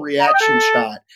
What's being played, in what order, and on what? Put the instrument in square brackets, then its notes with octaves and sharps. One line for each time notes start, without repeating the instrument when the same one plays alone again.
[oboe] A#5
D#5
G5
A4